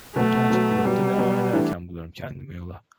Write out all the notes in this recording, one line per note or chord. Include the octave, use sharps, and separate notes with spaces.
B2 F#3 A3 B3
B2 F#3 B3
B2 F#3 G3 B3
B2 F#3 B3
E3 A3 D4